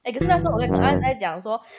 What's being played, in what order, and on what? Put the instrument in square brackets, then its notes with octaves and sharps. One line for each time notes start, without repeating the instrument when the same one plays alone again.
[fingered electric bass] G1 C2 E3
[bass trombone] F#2